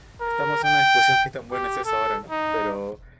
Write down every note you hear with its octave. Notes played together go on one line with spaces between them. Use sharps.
A#4
G5
G4
A4
D#4